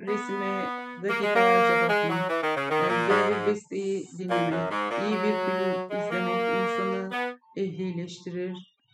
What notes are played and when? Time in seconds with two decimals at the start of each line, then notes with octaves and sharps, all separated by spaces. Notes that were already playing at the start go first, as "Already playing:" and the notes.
0.08 B3
1.09 A#3
1.23 G#3
1.35 A#3
1.89 G#3
2.10 F#3
2.29 E3
2.42 D#3
2.57 C#3
2.70 D#3
2.89 A#2
3.10 G#2
3.31 G#2
4.31 A#2
4.51 F#2
4.71 G#2
4.91 A#2
5.11 F#3
5.91 G#3
6.10 A#3
7.12 B3